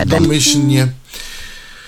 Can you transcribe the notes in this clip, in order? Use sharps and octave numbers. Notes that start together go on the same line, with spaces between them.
E4
D4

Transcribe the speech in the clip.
01. domyślnie.